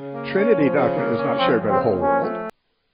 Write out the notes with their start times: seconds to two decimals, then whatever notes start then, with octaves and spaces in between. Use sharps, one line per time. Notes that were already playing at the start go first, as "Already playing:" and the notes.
Already playing: C#3
0.14 A#3
0.36 C#4
0.57 F3
0.77 C#3
0.97 A#3
1.18 C#4
1.39 F3 C4
1.60 C#3
1.70 C4
1.81 A#3
2.02 F3 C#4
2.23 A3